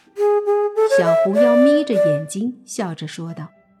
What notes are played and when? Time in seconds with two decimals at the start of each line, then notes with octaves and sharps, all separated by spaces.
0.18 G#4
0.46 G#4
0.76 A4
0.90 C#5
1.05 E5
1.35 D5
1.94 D5